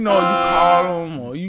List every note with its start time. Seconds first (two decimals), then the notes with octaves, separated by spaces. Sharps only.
0.09 E3 C4 F4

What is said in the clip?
know, you call them or you,